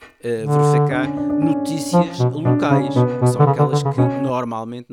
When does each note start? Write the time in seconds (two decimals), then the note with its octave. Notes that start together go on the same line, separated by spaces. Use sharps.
0.40 D3
0.91 D4
1.03 C#4
1.17 D4
1.30 D4
1.42 C#4
1.93 F3
2.19 B2
2.45 B2 D4
2.70 C#3 C#4
2.96 B2 B3
3.21 B2 B3
3.39 D3
3.46 C#3
3.59 D3
3.72 D3
3.85 C#3
3.97 B2 C#4